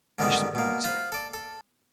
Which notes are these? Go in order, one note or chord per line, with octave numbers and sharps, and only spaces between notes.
G#2 D3 D#3 G3 B3 C4
B2 A#3
F4 C5 B5
A4 D5
A4